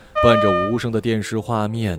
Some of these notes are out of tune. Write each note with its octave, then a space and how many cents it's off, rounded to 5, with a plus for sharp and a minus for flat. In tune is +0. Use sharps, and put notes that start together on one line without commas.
D#5 -45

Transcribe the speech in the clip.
伴着无声的电视画面。